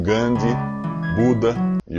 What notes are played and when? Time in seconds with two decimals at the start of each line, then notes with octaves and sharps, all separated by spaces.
0.08 B5
0.35 C#2
0.50 D5
0.84 E3
1.03 G#6
1.19 B6
1.55 F#3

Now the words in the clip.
Gandhi, Buda e